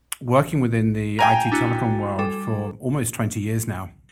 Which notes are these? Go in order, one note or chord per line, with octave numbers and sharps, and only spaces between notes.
G5 G#5 A#5
D4 E4 F#4
G3 A4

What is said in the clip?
working within the IT telecom world for almost twenty years now,